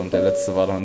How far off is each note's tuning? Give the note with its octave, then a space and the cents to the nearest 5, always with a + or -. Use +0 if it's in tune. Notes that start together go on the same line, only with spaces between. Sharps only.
C#5 +45